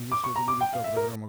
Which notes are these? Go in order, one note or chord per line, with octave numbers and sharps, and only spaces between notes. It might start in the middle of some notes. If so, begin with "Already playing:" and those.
D6
C#6
A#5
D6
G5
F5
E5
A#4